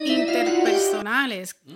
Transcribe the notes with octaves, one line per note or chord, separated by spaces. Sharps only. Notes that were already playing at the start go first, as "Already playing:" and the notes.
Already playing: D#4 D5 D#5
E4 E5
F4 F5
F#4 F#5
G4 G5